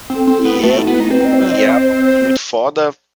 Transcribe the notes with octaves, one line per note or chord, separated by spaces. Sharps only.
C4
A4
C4
E4
B3
A3 F#4
D#4
B3 E4
D#4
C4 B4
D#5
C5
D#5
C5
C5
C5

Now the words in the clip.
E, Eu- Ah, e é uma banda muito foda.